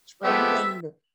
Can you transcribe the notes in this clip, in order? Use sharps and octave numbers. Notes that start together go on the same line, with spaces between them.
F3 G#3 A3 B3 C4 G4 E5